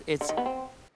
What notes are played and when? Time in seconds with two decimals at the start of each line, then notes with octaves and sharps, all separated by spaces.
0.21 D3
0.29 D#3
0.37 B3
0.46 C4